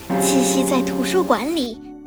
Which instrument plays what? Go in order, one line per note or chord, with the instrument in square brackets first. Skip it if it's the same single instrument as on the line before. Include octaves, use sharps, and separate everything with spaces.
[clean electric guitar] F#3 C4 C#4 F4 G4 G#4